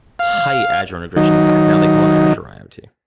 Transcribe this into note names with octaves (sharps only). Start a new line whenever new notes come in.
F5
D#3 F#3 D#4